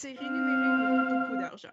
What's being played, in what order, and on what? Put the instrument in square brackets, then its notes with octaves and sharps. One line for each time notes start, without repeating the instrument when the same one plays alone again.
[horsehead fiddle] C4 F5